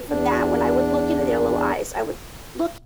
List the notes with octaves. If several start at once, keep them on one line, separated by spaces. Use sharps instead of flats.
E2 D4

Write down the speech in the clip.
from that when I would look into their little eyes, I would look